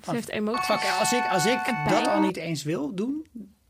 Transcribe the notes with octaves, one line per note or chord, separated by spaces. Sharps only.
F#5 A5 C#6
D#4